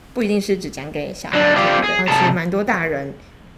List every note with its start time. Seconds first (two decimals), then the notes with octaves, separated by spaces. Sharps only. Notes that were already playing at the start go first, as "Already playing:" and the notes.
1.33 F#3 D4
1.56 C4 F4 G4 D5
1.84 G#4
2.08 A2 C3 G#4 A5 A#5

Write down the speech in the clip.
不一定是只讲给小孩听的，然后其实蛮多大人，